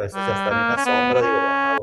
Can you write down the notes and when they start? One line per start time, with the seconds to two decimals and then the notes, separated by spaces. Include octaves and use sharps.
0.14 G3
0.51 A#3
0.77 C#4
0.86 B3
1.14 B3
1.22 C#4